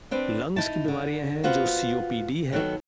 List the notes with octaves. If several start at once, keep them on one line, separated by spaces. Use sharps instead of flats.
C4 D4 B4
D#4 E4 A5
D3
B3 F4 F#4 C5
D#3 F#3 B3 F#4 A4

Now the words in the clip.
लंग्स की बीमारियाँ हैं, जो सीओपीडी है